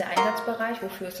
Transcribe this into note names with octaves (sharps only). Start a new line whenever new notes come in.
F#3 A#3 A#4 C6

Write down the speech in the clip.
der Einsatzbereich, wofür ist